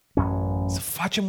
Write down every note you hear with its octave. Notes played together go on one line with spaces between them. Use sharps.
A1 F#2 C#4